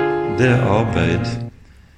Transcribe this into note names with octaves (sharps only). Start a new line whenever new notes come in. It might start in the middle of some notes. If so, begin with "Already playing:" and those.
Already playing: D3 F4 G#4
C3
A#2